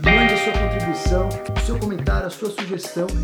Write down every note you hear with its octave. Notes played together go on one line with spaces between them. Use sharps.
G4 D#5 F5 G5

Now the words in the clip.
Mande a sua contribuição, o seu comentário, a sua sugestão